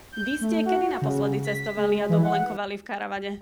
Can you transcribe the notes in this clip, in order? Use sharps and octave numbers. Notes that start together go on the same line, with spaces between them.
G6
A3
F#4
C#3
B6
G#3
E3
F#5